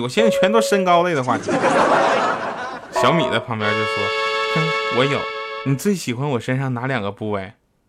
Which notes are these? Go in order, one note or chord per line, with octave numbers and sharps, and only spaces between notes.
C#5
F4 G4 C#5 E5 F#5
F#4 D#5 E5 A5 B5 C#6
D#5 A#5 D#6
A4 C#5